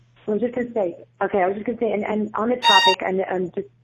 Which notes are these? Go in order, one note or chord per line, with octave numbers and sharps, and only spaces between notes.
A#5